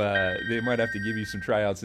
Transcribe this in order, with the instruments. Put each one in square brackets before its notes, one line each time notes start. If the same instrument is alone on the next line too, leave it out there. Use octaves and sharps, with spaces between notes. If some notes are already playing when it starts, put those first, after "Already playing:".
[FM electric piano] G6 A#6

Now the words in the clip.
uh, they might have to give you some tryouts